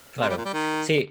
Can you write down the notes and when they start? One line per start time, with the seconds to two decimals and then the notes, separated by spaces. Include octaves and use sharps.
0.22 C3
0.29 G3
0.37 A#2
0.45 G3
0.53 D#3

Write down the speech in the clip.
Claro, sí.